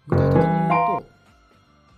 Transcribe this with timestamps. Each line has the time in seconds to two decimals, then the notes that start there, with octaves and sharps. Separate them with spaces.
0.12 F#1
0.35 E3
0.70 F5 A#5 C6 D7